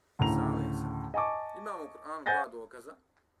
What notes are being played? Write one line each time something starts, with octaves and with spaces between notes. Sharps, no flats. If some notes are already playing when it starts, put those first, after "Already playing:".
D2 A2 C#3 A#5 F7
D#5 G#5 A5 C#6 D6
C5 F#5 G#5 G6 A6 A#6